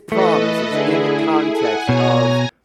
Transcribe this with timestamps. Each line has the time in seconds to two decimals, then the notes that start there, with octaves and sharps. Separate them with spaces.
0.12 E3 A3 A4 B4 D#5
0.72 D3 E4 G#4
1.52 A4 F#5 G#5
1.89 B2 C#5 G#5 A#5 A#6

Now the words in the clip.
promise is in the context of